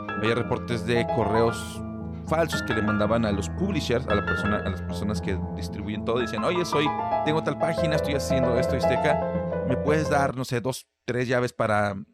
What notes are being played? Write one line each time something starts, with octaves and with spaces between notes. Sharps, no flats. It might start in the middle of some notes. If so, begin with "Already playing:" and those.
Already playing: G#2 D6
E6 G#6
G#2
D6 F6
F2
F2
E3 E5 G#5
E5 G#5
E2 F5 A5
G#5 B5
A2 D6 F6
A2
E2
E2
G#2 F6 A6
E6 G#6
G#2
D6 F6
E2
E2
A2
A2
F2 E6 G#6
F6 A6
F2
E6 G#6
F2
F2
E2
E2
A2
A2
A2 E6 G#6
C6 E6
A2
B5 D6
A2 B5 D6
G#5 B5
A2 F5 A5
E5 G#5
A2 E5 G#5
A2
E5 G#5
E2 C5 E5
B4 D5
E2
C5
E3 C5 E5
B4 D5
F2 C5 E5
C5 E5
F2 E5 G#5
F5 A5
F2 E5 G#5
C5
E3 C5
B4 D5
F2
B4 D5
G#2 C5
C5